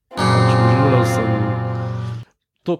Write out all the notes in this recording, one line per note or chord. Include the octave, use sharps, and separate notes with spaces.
F#2 A#2 C#3 C4 F4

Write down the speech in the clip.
pač doživljal sem to